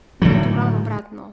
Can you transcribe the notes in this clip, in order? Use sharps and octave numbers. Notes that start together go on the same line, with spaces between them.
A2 D3 D#3 F#3